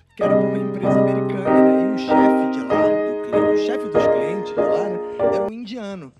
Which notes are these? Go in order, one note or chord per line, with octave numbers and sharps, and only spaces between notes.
C3 G3 D4 G#4 D#5
C3 G3 D4 G#4 D#5
C4 D#4 G4 A#4 D#5
C4 D#4 G4 A#4 D#5
G#3 D#4 G#4 D#5
G#3 D#4 G#4 D#5
A#3 D4 F4 G#4 D#5
A#3 D4 F4 G#4 D#5
A#3 D4 G4 D5